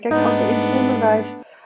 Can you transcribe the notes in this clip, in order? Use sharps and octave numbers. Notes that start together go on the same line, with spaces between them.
G#2 A3 B3 D4 D#4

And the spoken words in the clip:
Kijk, als je in het onderwijs